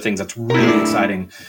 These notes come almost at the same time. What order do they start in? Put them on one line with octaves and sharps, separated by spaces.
A#4 E4 A3 G#4 D4